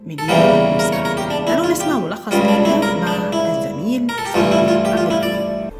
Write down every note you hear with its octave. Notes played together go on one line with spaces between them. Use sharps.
A4
E2 C#3 E3 G3 A#3 G4
A#4
C#5
A#4
G4
D4
E4
F4
G4
C#2 C#3 G3 F4
D4
E4
A#4
D4
E4
A#4
A4
G4
G2 E3 A3 F4
E4
F4
G4
F4
E4
D5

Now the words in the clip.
مليون نسخة. تعالوا نسمع ملخص الكتاب مع الزميل صبري عبد الغني.